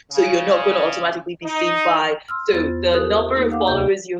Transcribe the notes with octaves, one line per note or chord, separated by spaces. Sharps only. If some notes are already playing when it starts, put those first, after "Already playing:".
C#3
D#4
C6 E6 F6
E2 B3 F4 C5 A6
G4 A4 A#4 C5 D#6 F#6
A#3 D#4
F5 F#5 D6
D2 C3 G#4 D#5 G5 G6